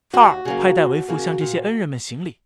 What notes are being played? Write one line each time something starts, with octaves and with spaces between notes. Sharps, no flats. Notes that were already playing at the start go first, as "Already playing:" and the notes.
D#2 F#4
C#3 F#3 A#3
D#2
C#3 F#3 A#3
A#2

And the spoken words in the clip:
范儿，快代为父向这些恩人们行礼。